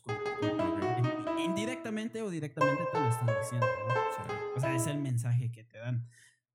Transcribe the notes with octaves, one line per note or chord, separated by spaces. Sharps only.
G#4
G#4
D#4
E4
F#4
D#4
E4
C5
A4
C#5
C5
C5
A4
G#4
E4